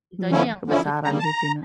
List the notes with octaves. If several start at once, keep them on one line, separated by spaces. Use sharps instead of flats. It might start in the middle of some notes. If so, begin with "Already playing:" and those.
D3 F3 C#4 E4
D3 F3 C#4 E4
C#3 G3 A#3 A#5
A5
A#5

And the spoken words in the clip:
Itu hmm, aja yang kebesaran sih Cina.